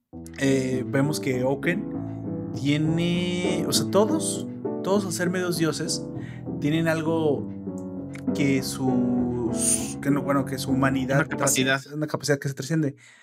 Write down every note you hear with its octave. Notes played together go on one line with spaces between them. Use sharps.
E2
B2 G3 B3
A2
G3 D4 G4
C#2
C#3 E3 B3
A1
G2 E3
E1
D2 D3
G2
E3 A3 D4 F#4
A2
E3 G3 D4
B2
A3 D4 F#4 A4
A2
F#3 A3
C#2
C#3 E3 B3 D4
E1
E2 C#3 F#3
A1
A2 E3 B3
G2
F#3 C#4
F#1
F#2 C#3 G3 B3
C#2
B2 G3 C#4 F#4
E2
B2 A3 E4
C#2
C#3 F#3 C#4
F#1
E2 B2
B2
A3 D4 A4